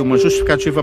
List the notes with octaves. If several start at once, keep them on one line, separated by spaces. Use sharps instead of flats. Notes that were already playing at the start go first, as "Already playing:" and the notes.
Already playing: G4 D5
G4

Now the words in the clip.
uma justificativa